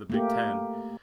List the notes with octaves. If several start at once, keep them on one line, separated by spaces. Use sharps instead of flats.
A3 A#3 G4